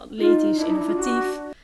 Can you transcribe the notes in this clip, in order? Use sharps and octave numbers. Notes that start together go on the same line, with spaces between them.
D#4 F4
D4 E4
D#4
E4
F4
F#4